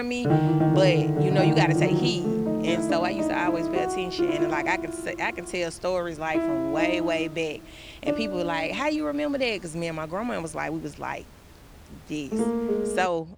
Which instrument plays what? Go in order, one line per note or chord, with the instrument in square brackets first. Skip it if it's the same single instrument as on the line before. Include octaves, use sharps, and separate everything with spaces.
[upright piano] D3
D#3
E3
D#3
D3
D3
D3
D#3
E3
F3
F#3
F3
F3
A3
D#4
E4
D4
D#4
E4
F#4
F4
E4
F4
E4
D#4
D4
A3
A#3
G#3